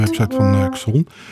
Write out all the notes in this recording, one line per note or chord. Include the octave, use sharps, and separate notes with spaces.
E4
A#3
C4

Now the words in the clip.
de website van uh, Xon.